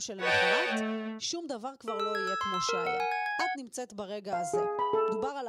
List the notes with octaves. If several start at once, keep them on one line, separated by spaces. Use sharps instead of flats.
B4 C#5 D#5 F#5 G5 A5
A3
A4
E6
G#6
E6
C6
E6
A#4
F#5
G#5
G#6
G#6
F#5
F5
G#4
B5
A4